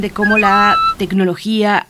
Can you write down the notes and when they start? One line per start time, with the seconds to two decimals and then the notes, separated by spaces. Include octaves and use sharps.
0.22 G#6
0.29 G6
0.36 D#7
0.43 D#6
0.50 E6